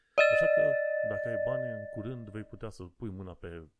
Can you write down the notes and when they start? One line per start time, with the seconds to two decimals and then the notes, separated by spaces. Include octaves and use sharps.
0.18 D5 D#5 A6